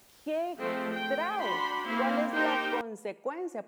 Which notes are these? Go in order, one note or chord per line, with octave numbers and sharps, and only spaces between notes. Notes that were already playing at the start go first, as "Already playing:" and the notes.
F3 G#3 A3 C4
G5
D4 F#4 B5 C6
A#3 C4 E4 F5
D#4 G4 A#4 C5 G5